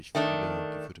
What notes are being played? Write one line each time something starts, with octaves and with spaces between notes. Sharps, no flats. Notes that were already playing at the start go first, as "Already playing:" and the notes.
D#3 A3 D4